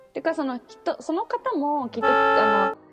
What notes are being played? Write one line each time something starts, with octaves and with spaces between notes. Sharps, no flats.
C#4 A4